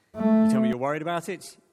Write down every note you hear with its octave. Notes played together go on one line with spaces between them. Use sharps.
A3